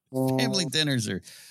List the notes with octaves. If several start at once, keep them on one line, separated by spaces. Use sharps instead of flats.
C3